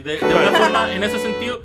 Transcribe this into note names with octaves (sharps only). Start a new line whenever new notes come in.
F#3 A3 D4 F#4 A4 B4
C5
B4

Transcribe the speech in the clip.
De, de Claro. una forma, en ese sentido.